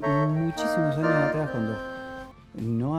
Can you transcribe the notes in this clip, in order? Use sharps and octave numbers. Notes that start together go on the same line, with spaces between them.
A4 C#5 E5 A#5 G6
G5
A#3 D#4
A#3 D#4 F4 D5 F6
C4 G6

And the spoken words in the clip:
muchísimos años atrás, cuando no